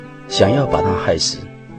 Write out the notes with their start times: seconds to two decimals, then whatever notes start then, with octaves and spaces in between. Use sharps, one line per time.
0.28 F2 E3 G3 G4
0.65 A4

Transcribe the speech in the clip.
想要把他害死。